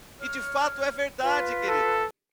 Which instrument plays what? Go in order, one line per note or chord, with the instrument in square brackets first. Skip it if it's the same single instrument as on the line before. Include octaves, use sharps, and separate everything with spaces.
[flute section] C#5 F6
F4 B4
[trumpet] A4